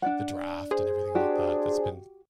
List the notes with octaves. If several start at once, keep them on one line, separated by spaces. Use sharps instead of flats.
D4 D5 F#5
G#4 C5
D4 F#4 G4